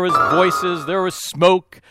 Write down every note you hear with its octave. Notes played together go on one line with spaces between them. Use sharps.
D6
E6
F6
C#6
D#6